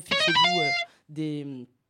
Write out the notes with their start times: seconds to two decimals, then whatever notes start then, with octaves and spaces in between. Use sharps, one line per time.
0.12 C#5
0.20 D#5
0.28 G5
0.36 B5
0.44 F5